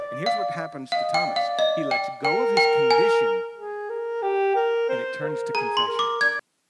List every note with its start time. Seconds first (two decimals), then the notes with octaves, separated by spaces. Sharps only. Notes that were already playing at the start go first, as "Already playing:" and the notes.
Already playing: D5
0.26 F5
0.92 D#5 F5
1.14 G5
1.25 D5
1.36 F5
1.59 D#5
1.91 G5
2.24 A#4 G5
2.57 G5
2.91 G#5
3.57 G#4
3.90 A#4
4.22 G4
4.56 A#4
4.89 C5
5.22 A#4
5.54 G#4 A#5
5.77 C6
5.88 A#4
5.99 D6
6.21 D5 G#6